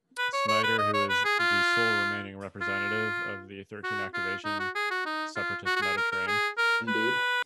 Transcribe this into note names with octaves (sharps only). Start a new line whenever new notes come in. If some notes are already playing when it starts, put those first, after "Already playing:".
B4
C#5
C#5
B4
D#5
C#5
B4
G#4
F4
F4
F#4
F4
D#4
F#4
G#4
F#4
D#4
F4
F#4
F#4
G#4
A#4
A#4
G#4
A#4
B4